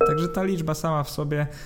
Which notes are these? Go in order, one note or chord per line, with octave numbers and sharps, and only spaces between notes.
A#4